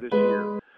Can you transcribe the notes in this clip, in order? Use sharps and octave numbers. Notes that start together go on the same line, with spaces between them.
G#3 B4